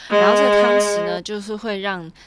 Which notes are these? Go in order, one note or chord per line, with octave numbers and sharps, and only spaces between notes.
G#3